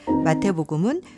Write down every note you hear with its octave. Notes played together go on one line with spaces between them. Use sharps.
D#3 C4 D#4 A#5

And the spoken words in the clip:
마태복음은